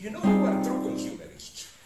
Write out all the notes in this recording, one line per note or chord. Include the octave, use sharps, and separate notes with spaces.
G3 C4 D#4 F4 G4 G#4